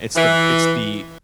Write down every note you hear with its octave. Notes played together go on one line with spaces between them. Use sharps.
E3